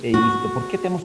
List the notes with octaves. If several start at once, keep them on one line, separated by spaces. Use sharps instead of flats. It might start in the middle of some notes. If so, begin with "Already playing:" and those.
F#4